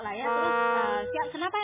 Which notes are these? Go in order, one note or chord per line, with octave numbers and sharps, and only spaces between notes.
A#3 B4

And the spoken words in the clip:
lah ya. Terus uh, kenapa